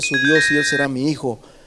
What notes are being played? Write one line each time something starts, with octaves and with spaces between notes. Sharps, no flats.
D#7
G#6
G6
A#6